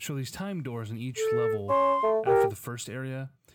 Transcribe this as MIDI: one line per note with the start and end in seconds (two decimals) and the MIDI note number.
1.17 1.54 69
1.69 1.94 61
1.69 2.10 84
2.03 2.19 57
2.27 2.46 67
2.27 2.43 70